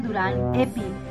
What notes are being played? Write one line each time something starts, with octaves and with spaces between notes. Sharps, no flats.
B2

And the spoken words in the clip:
Durán, EPI.